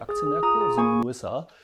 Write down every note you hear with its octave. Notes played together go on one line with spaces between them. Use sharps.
G#4
G#4
F4 A#5 D#6
G#4
A#3 G#5 C#6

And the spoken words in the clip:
Aktienmärkte. Also in den USA